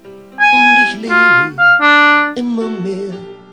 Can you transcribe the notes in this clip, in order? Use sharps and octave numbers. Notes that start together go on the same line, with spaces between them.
G#5
F4
F5
D4